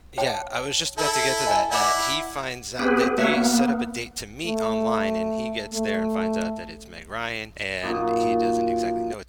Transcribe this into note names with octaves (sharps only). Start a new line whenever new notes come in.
C#5 G5 A5
E4 A4 A5
D#5 G#5
E4 D5 F#5 D6
B3 C4 G4 G#4 B4
A3 A#3 F#4 B4 C#5 E5
A#3 B3
A3
A3
F#2 A#2 D#4